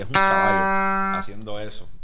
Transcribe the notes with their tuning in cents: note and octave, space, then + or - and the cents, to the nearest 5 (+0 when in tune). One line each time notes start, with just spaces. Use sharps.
G3 -20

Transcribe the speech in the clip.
Es un caballo haciendo eso.